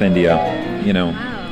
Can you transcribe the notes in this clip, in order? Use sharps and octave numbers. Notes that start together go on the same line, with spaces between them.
G3
E2 G4 C#5
G4 B4 C#5 E5 F#5 G#5
G#3 C4 D#4 A#4 E5
A#3 F4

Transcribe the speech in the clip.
India. You know, Wow.